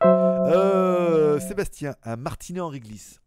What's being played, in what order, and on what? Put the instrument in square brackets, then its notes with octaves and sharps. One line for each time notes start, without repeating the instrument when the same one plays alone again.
[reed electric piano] F#3 C5 E5